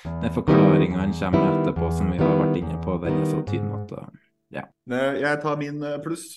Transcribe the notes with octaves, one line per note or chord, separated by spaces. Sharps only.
E2
D#3 G3 B3 E4
E2
D#3 G3 B3 E4
E2
D#3 G3 B3 E4
E2
D#3 G3 B3 E4
G#2